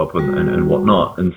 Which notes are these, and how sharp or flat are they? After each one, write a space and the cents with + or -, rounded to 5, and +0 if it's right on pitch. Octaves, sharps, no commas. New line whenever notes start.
G3 +0 F#4 -25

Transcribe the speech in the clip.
up and, and, and whatnot. And